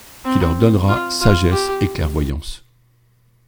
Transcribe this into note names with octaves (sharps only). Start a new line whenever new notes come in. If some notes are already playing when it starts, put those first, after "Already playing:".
C4
F4
F4
G4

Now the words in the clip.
qui leur donnera sagesse et clairvoyance?